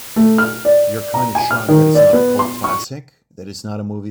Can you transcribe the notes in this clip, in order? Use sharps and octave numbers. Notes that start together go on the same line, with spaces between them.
A3
F6
D5
A#5
G#5
F6
D#3
D5
B3
C6
C#6